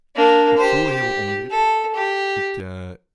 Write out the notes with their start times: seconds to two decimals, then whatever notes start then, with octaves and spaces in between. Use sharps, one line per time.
0.16 A#3 D4
0.57 G4 C5
0.90 G4
1.51 A4
1.95 G4